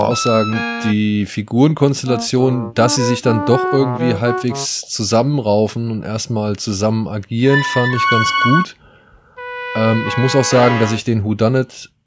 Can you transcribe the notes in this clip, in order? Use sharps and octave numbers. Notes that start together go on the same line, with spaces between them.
E6
A#3 G#5
A#3
A#2
D4
B4
D4
F#4
B2
E3
F#4
C#3
B5 A6
C#6 F#6
B4
A3 G#5 C#6
C#3 G3 B5